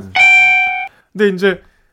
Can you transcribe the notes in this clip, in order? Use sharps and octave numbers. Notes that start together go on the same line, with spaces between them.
F#5 G5